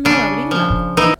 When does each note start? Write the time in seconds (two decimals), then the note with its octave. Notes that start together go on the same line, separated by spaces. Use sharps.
0.05 C#3 D4
0.51 F3
0.97 E3 D#4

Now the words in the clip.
miedo a abrirla?